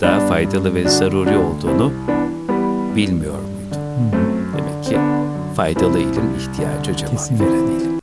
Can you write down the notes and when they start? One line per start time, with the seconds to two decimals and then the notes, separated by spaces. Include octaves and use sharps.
0.03 G2 B3 D4
0.44 G2
0.85 D3 D4 F#4
1.26 D2 D4 F#4
1.67 C2 C4 E4
2.08 E3 B3 D4
2.49 E3 G3 B3
2.90 G2
3.31 G2
3.71 D3
4.13 F#2 A3 C4
4.53 D3
4.86 C4
4.94 D3 B3 D4
5.35 F#2
5.76 C2 C4 E4
6.17 C2
6.58 D3
6.99 D3
7.40 E3 C4 E4
7.81 E3